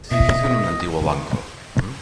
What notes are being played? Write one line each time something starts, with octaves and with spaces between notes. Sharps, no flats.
B2 D#5 E5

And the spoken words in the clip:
Este edificio era un antiguo banco.